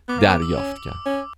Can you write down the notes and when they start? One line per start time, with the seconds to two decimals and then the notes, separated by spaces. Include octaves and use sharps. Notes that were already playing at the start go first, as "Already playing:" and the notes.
0.08 B3 D6
0.19 A#3
0.25 B3 D6
0.42 E6
0.57 C#4
1.06 C#4